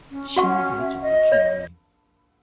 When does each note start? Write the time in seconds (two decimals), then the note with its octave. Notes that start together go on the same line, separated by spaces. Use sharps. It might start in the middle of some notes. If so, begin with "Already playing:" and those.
0.11 C#4
0.36 C#4 F#4 F#5 C#6
0.79 E5
1.02 D#5
1.32 C#5